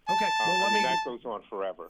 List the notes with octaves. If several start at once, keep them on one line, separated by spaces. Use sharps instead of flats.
A5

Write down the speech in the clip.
Okay, Um, well, let I mean, me- that goes on forever.